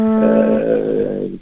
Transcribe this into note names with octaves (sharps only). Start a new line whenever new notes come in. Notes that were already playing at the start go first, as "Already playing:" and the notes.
Already playing: A3